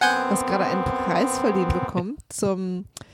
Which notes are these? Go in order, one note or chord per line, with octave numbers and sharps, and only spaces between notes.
F#2 B3 C4 F#5 G#5 G6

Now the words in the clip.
was gerade einen Preis verliehen bekommt zum